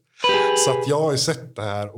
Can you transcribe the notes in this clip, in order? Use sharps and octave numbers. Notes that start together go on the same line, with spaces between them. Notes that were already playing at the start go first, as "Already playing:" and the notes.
G4 G#4 B4